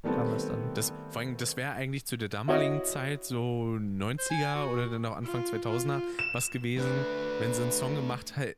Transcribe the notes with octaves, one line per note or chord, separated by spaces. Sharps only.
D#3 G3 A3 B3 C4 A4
E4 F#4 C#5 D#5
C5
G#5
F#4
F4
F4
E7
A3 D4 B4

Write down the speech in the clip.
kam das dann. Das, vor allem, das wäre eigentlich zu der damaligen Zeit, so 90er oder dann auch Anfang 2000er, was gewesen, wenn sie einen Song gemacht hä-